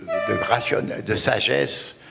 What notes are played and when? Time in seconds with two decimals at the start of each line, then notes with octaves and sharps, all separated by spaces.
0.07 E5
0.13 D5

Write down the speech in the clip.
de, de sagesse